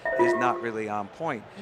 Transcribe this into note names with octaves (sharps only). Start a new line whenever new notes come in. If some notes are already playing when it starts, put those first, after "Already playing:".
E5
C5
F4
E5
G4